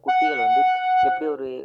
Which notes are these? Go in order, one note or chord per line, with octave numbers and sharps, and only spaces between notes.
F#5